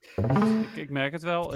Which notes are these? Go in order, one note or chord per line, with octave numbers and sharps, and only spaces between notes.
G2
A#2
C#3
G#3
A3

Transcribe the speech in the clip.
goed, ik, ik merk het wel.